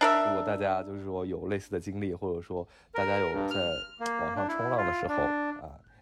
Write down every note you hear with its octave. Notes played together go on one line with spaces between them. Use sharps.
D4 A#4 E5
A#4
G2
F6
A#3
D4
E4
F4
D4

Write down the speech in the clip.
如果大家就是说有类似的经历，或者说大家有在网上冲浪的时候啊，